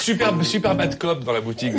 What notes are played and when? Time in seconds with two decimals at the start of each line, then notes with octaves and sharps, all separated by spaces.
0.21 A#2 D#4 F#4 A#4
0.66 D#1 A#2 D#3 C#4